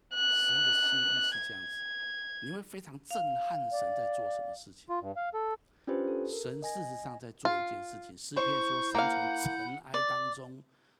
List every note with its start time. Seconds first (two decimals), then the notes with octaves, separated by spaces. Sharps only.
0.15 F#6
1.39 G#6
3.11 F5
3.72 D5
4.89 F4
5.01 G2
5.16 F5
5.34 A4
5.87 C#4 D4 F4 G4 B4 C5
6.08 A4
6.32 A#4
6.62 D#5 G#5 A#6
7.45 F4
8.37 E4 C5 C#6 G6
8.95 A#3 F5 F#5
9.94 D5